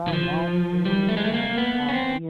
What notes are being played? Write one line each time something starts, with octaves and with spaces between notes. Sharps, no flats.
E3
F3
G3
A3
G#3
A3
A#3
B3
C#4
C4